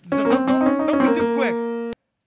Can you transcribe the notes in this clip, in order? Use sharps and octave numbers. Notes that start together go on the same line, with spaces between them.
C#4
A#3
C4
C4
D#4
C#4
D#4
C#4
C4
A#3
A#3